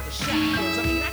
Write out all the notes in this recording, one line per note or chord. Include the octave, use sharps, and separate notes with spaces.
A3 C#4 D#4
E4 E5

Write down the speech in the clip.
of shotguns. I mean, I